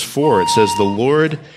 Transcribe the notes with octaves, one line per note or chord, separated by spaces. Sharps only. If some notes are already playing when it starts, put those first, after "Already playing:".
A#5